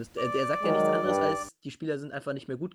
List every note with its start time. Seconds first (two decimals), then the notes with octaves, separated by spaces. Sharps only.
0.17 D5
0.62 D#3 F#3 G#3
1.04 G2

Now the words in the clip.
Das, der, der, sagt ja nichts anderes als, die Spieler sind einfach nicht mehr gut